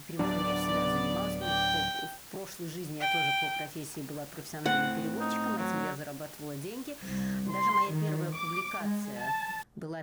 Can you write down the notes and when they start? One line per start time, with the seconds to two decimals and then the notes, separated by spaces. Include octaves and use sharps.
0.19 D1 F#3 B3 D4 D5
1.43 G5
3.01 G5
4.66 A2 C4 F#5
5.20 D#4
5.58 F#3
7.04 C2
7.50 C6
7.89 D#3
8.36 D6
8.83 G#3
9.20 A5